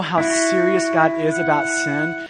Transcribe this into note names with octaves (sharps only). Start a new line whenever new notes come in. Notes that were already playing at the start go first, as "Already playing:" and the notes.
E4 F#4
F#5